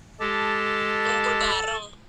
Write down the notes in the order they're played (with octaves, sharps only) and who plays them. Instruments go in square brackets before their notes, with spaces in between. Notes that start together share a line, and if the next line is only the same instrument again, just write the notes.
[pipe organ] G#3 G4 [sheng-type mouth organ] A4 A5